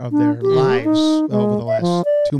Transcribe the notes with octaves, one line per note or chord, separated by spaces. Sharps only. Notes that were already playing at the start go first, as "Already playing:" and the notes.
D4
G4
D#4
G#3
E5
F3
D5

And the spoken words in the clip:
of their Mm-hmm. lives over the last two